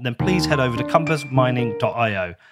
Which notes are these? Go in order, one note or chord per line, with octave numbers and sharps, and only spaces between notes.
D#2
C6
D4
D7
D3
A#4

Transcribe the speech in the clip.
then please head over to compassmining.io.